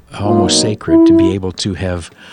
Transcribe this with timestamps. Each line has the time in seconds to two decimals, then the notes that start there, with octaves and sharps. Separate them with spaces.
0.24 B2 F#3 A#3 D#4 F4
0.89 E4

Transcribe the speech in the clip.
almost sacred to be able to have